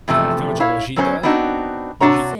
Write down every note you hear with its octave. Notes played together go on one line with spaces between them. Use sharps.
E2 C3 F3 A3
E4 C#5 F5
F#2 F#3 B3 C#4 G4 C5
B3 C4 D4 D#4 F#4
C3 D4 F#4 C#5 A#5